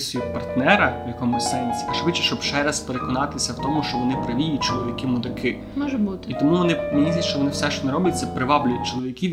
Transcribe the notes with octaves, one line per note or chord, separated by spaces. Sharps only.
B4
F1 F2 F3 A#3 D5
B4
D5
G#5
F1 F2 F3 A#3 F#5
F#2 F3 A#3 D4 G#5
F#5
F5
G#5
F#2 F3 A#3 D4 B5
D#2 D#3 G#3
D#6
D#2 D#3 G#3 D6
A#1 G#2 D#3 F#3 B3 A#5
G#5
F#5
G#5
A#1 G#2 D#3 F#3 B3 A#5
B5
G#1 G#2 F3 B3 D4 D6
G#1 G#2 F3 B3 D4
F#2 F3 B3 D4
D#5
F#2 F3 B3 D4 F5
D#5
D5
D5
F#1 F#2 D#3 G#3 D#5
D5
D#5
F#1 F#2 D#3 G#3
F1 F2 D3 F3 B3 F#5
F1 F2 D3 F3 B3 G#5
A#5
G#5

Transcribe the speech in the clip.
собі партнера в якомусь сенсі, а швидше, щоб ще раз переконатися в тому, що вони праві і чоловіки мудаки. Може бути. І тому вони мені здається, що вони все, що не роблять, це приваблюють чоловіків,